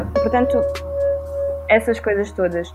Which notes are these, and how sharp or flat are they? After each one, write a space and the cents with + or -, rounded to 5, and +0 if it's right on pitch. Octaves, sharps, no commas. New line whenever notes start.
C#5 +20